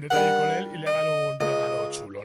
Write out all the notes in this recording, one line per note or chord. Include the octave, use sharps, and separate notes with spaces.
G3 D4 A#4 F#5
D#5
C#2 D#5